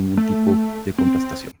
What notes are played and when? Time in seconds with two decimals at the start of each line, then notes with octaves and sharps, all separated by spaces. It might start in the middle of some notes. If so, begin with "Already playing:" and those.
0.17 A3
0.98 C4